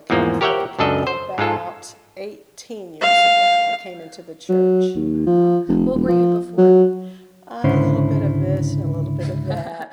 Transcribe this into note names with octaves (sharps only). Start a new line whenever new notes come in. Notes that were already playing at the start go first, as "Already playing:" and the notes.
E2 G#2 F3 A#3
G4 A#4 C#5 E5 F#5 G5
C#2 F#2 D4 A4 D#5
C5
G#2 G#3 F4 A4
F5
F#3
D#2
F3
F1
E1
F3
F#3
C#2 G#2 D3 C#4 E4 C5